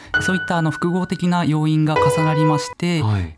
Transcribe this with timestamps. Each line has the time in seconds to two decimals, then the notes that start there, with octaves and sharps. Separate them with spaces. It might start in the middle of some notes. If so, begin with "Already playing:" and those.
0.14 F#6
1.96 B4